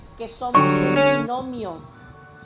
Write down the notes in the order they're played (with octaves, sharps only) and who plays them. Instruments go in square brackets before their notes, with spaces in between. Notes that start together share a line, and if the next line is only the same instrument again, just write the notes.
[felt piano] D3 C#6 [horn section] F#3 G3
[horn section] C#4